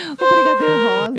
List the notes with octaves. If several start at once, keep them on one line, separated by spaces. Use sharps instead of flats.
C5
A#4